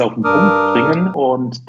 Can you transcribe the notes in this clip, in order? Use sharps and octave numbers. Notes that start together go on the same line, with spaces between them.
G2 D4 A#4 D6 D#6 F6